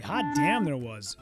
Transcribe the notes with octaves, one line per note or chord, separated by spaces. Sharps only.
D4
D4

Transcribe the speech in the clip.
Hot damn, there was.